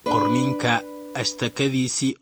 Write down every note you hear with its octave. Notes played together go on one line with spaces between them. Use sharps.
D4 B4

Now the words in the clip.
qorniinka ashtakadiisii